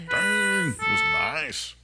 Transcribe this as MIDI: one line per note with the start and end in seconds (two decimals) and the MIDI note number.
0.10 0.68 71
0.81 1.29 69